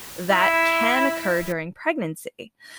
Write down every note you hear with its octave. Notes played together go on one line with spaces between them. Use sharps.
E4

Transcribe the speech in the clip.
that can occur during pregnancy.